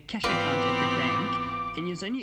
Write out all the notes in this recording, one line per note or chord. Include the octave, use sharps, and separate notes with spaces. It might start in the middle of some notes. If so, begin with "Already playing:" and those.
G#2 E3 B3 C4 F4 B4 D5 D6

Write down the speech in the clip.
cash account at the bank and he was only